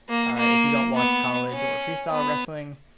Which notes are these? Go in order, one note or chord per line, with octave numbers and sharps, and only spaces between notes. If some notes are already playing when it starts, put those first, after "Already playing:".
A#3
A#3
B3
C#4
B3